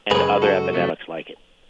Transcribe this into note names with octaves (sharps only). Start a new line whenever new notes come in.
F#2 C#3 G#3 G#4 B4
F#4 A4
C#3 F#3 A3